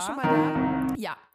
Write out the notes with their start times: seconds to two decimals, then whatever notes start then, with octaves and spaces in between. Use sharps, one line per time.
0.23 D#3
0.55 C2